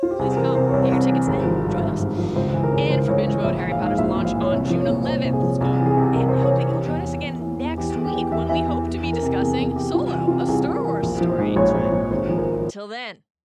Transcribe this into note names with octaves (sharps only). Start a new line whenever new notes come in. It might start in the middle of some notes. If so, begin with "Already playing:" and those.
F4
G4
C2 G#4
C5
E3 A#4
C3 C5
C2 C#5
C5
C2
E3
G#1
F3
G2
F5
G#1 E5
G#1
F3
C#2 C5
E3
A#4
C#3
C#2 C5
C#2 C#5
E3
A#1 E5
E3
F5
G#2
F5
A#1 E5
A#1
F5
E3
C#5
C2 E5
F3
C#5
A#2
C2 C5
C2
G#4
F3
C2 G#4
G4
E3
G#4
C3
C2 A#4
C2 C5
C#5
E3
E3
E2
E3
E2
E3
E2
E3 G4
E2 G#4
G4
E3
E2 E5
E3 E5
E2
E2
E3
A#4
C3
E2 G#4
E2 G#4
G#4
E3 G4
C2 F4
E3
C3 F4
G4
C2 G#4
C2 G#4
A#4
E3
A#1
F3
C5
G#2
A#1 C#5
A#1
C5
F3
G#1 C5
F3 G#4
A#4